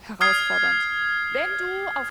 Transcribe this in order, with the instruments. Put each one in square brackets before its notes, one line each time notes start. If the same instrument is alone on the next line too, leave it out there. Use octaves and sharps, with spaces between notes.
[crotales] D#6 F6 G#6 C7